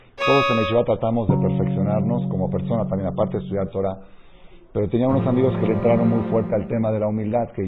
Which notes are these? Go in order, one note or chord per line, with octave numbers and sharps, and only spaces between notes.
C#5 D#6
C#3 F#3
A2 F3 G3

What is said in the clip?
todos en la yeshiva tratamos de perfeccionarnos como persona, también aparte de estudiar Torah, pero tenía unos amigos que le entraron muy fuerte al tema de la humildad, que